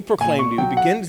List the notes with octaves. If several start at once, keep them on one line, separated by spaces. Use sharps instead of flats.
A#2 G#5
C#6
F#3 G5
F#5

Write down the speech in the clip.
proclaim to you, he begins